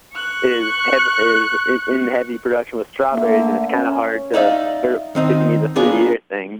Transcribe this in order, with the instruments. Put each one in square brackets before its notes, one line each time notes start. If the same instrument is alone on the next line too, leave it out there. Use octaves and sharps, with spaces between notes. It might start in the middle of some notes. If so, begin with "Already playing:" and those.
[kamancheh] C#6 F#6
[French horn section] D3 A3 A#3 [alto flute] E5
[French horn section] C#4
[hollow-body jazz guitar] D#4 D5 E5 F5
D#3 C4 D#4
B3 D4 F4 G#4 A#4 C#5